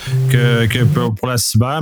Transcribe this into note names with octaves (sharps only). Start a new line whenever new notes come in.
C3
B2
D3
F3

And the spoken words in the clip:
que, que pour, la cyber.